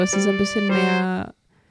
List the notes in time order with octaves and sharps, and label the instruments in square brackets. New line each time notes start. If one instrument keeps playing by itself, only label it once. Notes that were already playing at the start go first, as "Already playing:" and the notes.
Already playing: [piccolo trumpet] D5
[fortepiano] G3
[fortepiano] G3 [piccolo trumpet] C5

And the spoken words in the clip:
Es ist ein bisschen mehr